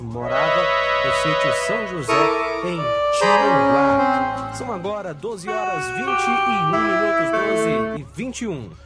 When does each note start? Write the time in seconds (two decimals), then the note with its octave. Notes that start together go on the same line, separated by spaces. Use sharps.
0.22 B4 C#5 D#5 E5
2.09 E4 A4 A#4 A#5 C#6 D#6
2.23 D6
2.78 D5
3.21 G#4 C5 D5 A#5 B5 G6
3.40 C#4
3.98 C4 C5
5.47 F#4
6.07 G4
6.73 E4
7.33 A3